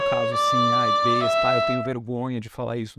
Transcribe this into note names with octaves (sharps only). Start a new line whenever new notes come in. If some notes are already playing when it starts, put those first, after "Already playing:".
Already playing: C#5
D5
E5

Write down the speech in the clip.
caso assim, ai, besta, eu tenho vergonha de falar isso.